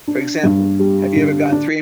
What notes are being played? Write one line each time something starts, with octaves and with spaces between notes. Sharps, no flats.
D4
G2
G3
D3
D4